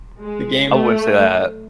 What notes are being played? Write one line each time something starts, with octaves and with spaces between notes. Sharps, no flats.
G#3
A3